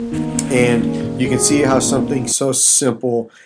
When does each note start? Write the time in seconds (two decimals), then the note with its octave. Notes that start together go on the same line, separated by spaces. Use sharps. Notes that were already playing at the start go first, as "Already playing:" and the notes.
Already playing: A#3
0.12 D#3 B3 D#4
0.35 A#3 C#4
0.58 D#3 A#3 C#4
0.81 G#3 A#3 C#4
1.04 A#2
1.25 G#3 G#4
1.37 F#4
1.50 A#2 F4
1.61 D#4
1.73 A#2 A#3 C#4
1.88 A#3
1.96 A#2 B3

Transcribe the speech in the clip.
and you can see how something so simple